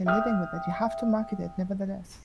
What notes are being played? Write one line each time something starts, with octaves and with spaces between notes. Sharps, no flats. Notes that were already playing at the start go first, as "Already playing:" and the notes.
E5 G5 D#6 F6